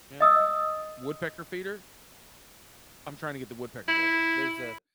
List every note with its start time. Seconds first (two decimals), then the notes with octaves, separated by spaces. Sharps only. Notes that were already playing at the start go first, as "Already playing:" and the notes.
0.20 D#5 D#6 E6
3.88 E4